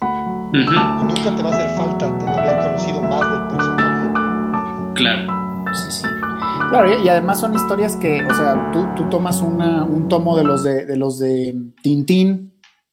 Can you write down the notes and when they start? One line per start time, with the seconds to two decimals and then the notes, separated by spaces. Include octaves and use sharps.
0.02 D2 F#5 B5
0.26 F#3
0.52 D3
0.67 E6
0.76 D2 A5 D6
1.02 D2
1.27 F#3
1.52 E2 E5
1.77 F#3
2.02 B2
2.27 E2 F#5
2.37 E5
2.48 E2 D5
2.58 E5
2.78 F#3
3.03 D2 E5
3.21 D6 F#6
3.28 F#3
3.53 D3
3.59 D6 F#6
3.78 D2 E6 A6
4.03 D2
4.15 D6 F#6
4.28 F#3
4.53 F#2 A5 D6
4.78 F#2
5.04 F#3
5.28 F#3 B5 E6
5.54 F#2
5.66 E6 A6
5.79 F#2
6.04 D2 E6 A6
6.23 D6 F#6
6.29 F#3
6.42 B5 E6
6.54 D3
6.60 D6 F#6
6.79 D2 B5 E6
7.04 D2
7.30 F#3
7.55 D2 B5 E6
7.80 F#3
8.05 D3
8.19 A6
8.29 D2 D6 F#6
8.55 D2
8.80 F#3
9.05 F#2
9.31 F#2
9.56 E3
9.80 E3
10.05 F#2
10.31 F#2
10.45 E6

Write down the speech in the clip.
Y nunca te va a hacer falta haber conocido más del personaje. Claro, sí, sí. Claro, y además son historias que, o sea, tú, tú tomas una, un tomo de los de, de los de Tintín